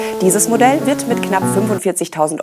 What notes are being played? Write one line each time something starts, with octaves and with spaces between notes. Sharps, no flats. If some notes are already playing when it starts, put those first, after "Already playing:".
Already playing: A3
E3
C#3
C#4
F#3
B2